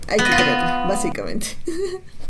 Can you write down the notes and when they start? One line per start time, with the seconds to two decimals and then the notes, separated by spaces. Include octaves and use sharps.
0.18 B3
0.25 D#5
0.31 F4
0.38 B3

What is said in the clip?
hay que creerle, básicamente.